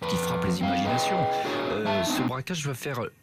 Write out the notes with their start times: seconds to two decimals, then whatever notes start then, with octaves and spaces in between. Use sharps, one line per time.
0.02 F2 B4
0.61 C4 F5
0.85 G#4 B4 D#5 G5
1.45 D4 F#4 G#4 A#4 C#5
1.85 G3 E5 A5
2.07 B3 C4 D4 D#4